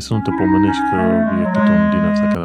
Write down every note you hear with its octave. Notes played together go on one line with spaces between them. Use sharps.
C#4
E4
D#4
C#4
A3
G#3
F#3
G#3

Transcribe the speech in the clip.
să nu te pomenești că e câte un din asta care